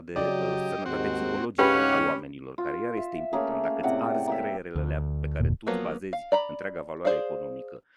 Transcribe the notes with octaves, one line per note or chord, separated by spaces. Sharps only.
C#3 F#3 G4 D5 D#5
D#2 G#2 C4 F#4
C#2 G#2 C#4 G4 B4 C#5 F5 F#5
F4
E5
A3 A#3 C#4 G#4
A2 C3 D5 F#5
A#3 G4 E5
D2
F1 A#2
F3 F#3 A#3 B3
F5
D5 A#5 B5
G#4 C5 D5 F5